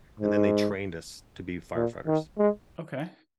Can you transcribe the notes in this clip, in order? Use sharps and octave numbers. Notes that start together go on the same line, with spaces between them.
G#2
A#2
D#3
G#3